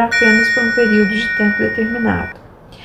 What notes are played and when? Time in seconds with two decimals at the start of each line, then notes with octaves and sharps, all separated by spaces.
0.11 F#6 A#6 D7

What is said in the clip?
apenas por um período de tempo determinado.